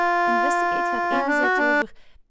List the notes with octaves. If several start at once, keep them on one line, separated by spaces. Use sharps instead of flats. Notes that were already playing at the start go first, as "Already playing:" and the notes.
Already playing: F4
C#4
D4
F#4
D4